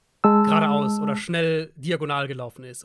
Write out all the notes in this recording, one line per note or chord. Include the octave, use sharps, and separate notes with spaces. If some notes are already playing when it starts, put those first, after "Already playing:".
G#3 A5 E6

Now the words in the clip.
geradeaus oder schnell diagonal gelaufen ist.